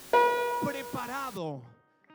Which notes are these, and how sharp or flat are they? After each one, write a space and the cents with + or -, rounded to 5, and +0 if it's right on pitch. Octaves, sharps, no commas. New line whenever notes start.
B4 -40